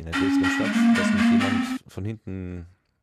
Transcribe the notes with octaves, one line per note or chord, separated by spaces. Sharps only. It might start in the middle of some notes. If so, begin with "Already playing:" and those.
C#4
C#4
G#3
A#3
G#3
A#3
C4